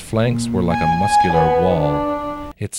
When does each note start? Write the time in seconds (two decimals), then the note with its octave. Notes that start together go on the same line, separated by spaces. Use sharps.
0.22 A#2
0.70 G#5
1.02 G#5
1.32 B3
1.75 D4